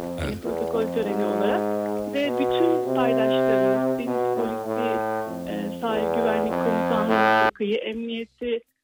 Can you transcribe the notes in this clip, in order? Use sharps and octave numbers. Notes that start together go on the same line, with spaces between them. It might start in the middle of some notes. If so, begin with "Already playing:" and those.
Already playing: F2
E2
F2
G#2
B2
C3
B2
A2
A2
F2
E2
F2
A2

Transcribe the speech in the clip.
Yani Evet. protokol töreni olarak. Ve bütün paydaşlarımız, deniz polisi, e, sahil güvenlik komutanlığı, kıyı emniyeti,